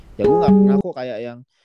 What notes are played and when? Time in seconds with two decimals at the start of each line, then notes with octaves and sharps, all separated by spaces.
0.24 G#4
0.48 G3